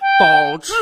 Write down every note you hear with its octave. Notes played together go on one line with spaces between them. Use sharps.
G5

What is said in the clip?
导致